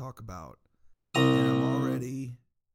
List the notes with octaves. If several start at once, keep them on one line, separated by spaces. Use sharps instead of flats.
C2 A#5 D#6